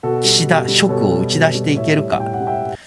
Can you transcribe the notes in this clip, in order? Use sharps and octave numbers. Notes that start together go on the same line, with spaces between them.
B2 F#4 A4
G3
B2
G3
B2 A4 C#5
G3
B2
G3
A2 C#5 E5
G3
A2 G5
F#5
G3
E5 G5